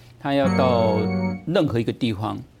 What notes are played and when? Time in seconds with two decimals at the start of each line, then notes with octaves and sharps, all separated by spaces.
0.43 G2 F#3 A#3 C#7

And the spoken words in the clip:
他要到任何一个地方